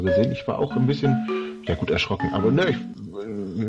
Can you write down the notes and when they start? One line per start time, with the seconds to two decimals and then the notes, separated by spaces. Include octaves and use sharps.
0.07 C#5
0.71 A3
1.05 A3
1.28 F#4
1.67 D#5
2.20 C#4
2.39 F#3
2.62 A#3